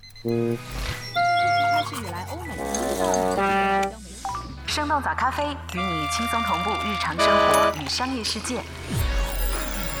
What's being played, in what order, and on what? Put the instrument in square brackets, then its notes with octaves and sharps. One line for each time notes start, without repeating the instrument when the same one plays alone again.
[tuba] A#2
[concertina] F5
[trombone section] C#2
F#2
G3
[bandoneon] F5 D6
G#3 E4 D5 D#5 D6 F#6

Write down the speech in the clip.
开始以来，欧美不知道你最近在社交媒体。生动早咖啡与你轻松同步日常生活与商业世界。